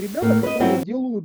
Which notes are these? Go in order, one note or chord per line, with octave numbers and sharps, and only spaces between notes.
A2 A#3
B4 D#5
G2 F#3 B3 C4 E4 F#4